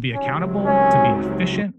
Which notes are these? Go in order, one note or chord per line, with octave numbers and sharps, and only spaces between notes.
C#2 C3 D#3 F#3 C#4
C#4